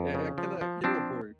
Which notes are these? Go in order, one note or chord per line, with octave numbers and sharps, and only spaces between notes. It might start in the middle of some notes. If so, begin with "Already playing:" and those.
Already playing: F2
C#3
F3
F3
F3 C4 D4